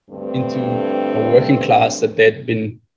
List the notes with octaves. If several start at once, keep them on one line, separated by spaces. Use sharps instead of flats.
D2 G2 A3 C4